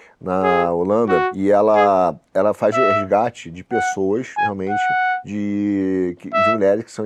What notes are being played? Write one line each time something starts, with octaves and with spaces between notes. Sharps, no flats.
G#4
F#4
G#4
E5
F#5
G#5
F#5
E5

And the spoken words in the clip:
na Holanda e ela, ela faz resgate de pessoas realmente, de, de mulheres que são